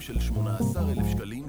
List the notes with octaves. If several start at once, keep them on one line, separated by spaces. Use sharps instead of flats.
A#1
A2
G#2 C3 G3 A#3
E2 G3
B1 G#2 F3 G#3